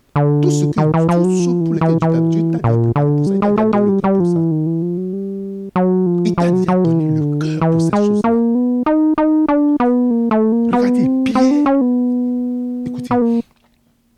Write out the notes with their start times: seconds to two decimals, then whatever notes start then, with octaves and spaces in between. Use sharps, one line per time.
0.16 D3
0.78 D#3
0.94 E3
1.09 F3
1.24 F#3
1.40 F3
1.61 E3
1.81 E3
2.02 E3
2.64 A#2
2.96 D3
3.26 G3
3.42 G#3
3.58 A3
3.73 G#3
3.89 G3
4.04 G3
4.20 F3
4.36 E3
4.51 D#3
4.66 E3
4.82 F3
4.97 F#3
5.13 G3
5.76 F#3
6.06 F3
6.38 F3
6.53 F#3
6.68 F#3
6.84 E3
7.00 D#3
7.20 D3
7.41 D#3
7.61 E3
7.93 G#3
8.24 A#3
8.55 B3
8.86 D#4
9.18 D#4
9.49 D4
9.80 B3
10.11 A#3
10.31 A3
10.52 A#3
10.73 B3
11.04 C4
11.35 C4
11.51 D4
11.66 C#4
11.81 B3
13.11 B3
13.22 A#3